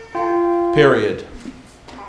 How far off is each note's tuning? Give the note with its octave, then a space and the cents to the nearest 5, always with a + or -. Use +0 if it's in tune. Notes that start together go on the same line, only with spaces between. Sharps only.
F4 -20 G5 +0